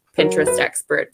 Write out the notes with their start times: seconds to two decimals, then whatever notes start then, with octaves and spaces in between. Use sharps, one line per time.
0.18 F#3 A#4
0.37 F#2
0.47 B4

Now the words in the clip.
Pinterest expert.